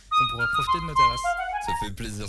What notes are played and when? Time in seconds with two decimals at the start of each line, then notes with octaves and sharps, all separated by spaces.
0.11 D#6
0.39 F6
0.54 D#6
0.67 C6
0.95 C6
1.24 F5
1.38 F#5
1.52 G#5
1.66 A#5